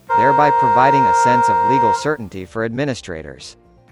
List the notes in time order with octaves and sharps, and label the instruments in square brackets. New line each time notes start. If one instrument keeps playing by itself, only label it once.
[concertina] A#4 C5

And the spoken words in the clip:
thereby providing a sense of legal certainty for administrators.